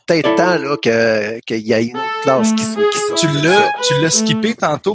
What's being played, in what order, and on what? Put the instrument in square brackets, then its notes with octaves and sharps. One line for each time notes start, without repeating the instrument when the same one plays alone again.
[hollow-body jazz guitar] E4 A4 C#5 D5
[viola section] A4
A3
G#4
E4
G#5
B4
A3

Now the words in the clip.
peut-être temps là qu'il y ait une autre classe qui soit qui sorte. Tu l'as tu l'as skippé tantôt,